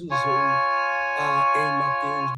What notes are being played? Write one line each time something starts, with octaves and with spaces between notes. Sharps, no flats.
F4 C#5 G#5